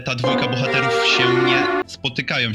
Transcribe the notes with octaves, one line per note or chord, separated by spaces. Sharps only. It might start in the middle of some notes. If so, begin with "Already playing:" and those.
B3 C5
G4 A#4 F5
D4 F4 F#4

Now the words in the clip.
ta dwójka bohaterów się nie spotykają